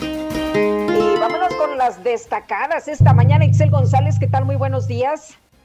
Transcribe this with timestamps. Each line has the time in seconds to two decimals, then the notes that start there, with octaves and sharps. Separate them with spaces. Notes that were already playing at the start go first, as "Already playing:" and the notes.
0.02 D#4
0.34 D#4
0.54 G#3
0.88 F4
1.00 A4
1.16 B5
1.30 C6
1.50 C5
3.00 G#2 C3 D#3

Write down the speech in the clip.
Y vámonos con las destacadas esta mañana. Itzel González, ¿qué tal? Muy buenos días.